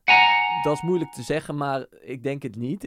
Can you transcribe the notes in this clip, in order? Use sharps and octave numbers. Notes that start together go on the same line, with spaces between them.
F#5 G#5 A#5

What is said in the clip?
dat is moeilijk te zeggen, maar ik denk het niet.